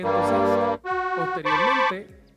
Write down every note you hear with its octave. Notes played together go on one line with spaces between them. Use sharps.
G2 G3 A#3
F#4
C5 A5 B5 C#6 D6